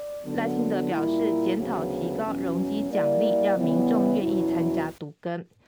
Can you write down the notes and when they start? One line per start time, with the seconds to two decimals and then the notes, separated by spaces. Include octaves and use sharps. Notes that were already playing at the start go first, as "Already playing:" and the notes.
Already playing: D5
0.24 D3 F#3 B3
0.91 A#2 G3 A#3 E4
1.57 D2 C#3 F#3 B3
2.23 E2 B2 F#3 C#4
2.89 G3 A#3 E4 A#4 D5
3.55 C#3 E3 G3 B3 E4
4.20 E2 B2 F#3 C#4 E4